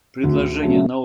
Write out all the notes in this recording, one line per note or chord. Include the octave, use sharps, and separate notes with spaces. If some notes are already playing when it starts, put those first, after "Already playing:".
D2
C#3 F#3 A3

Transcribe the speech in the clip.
предложение на